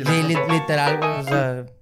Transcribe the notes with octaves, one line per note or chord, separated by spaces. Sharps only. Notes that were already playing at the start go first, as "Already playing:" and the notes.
G3 B3 G#4
A4 B4 C#5
A#3 F#4 A5 C#6
B3 G4 A#4
A3 D#5 G#5
D#4 F5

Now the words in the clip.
Sí, li- literal, güey. O sea,